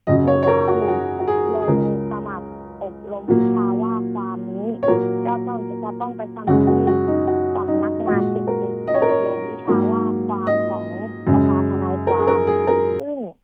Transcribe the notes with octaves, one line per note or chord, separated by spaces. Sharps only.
F#2 C#3 F#3 D#5
C#5
C#5
A#4
F#4
G#4
F#4
F#4
G#4
G#4
C#2 C#3 G#3 A#4
A#2 F#3 A#3
C#5
A#2 F#3 A#3 A#4
F#2 C#3 G#3 F#4
F#4
F#4
D#4
F#4
D#4
A#2 G#3 F#4
A#4
D#5
C#5
A#4
C#5
G#2 F#3 A#3
D#5
F#2 C#3 G#3
A#4
G#4
A#4
G#4
A#4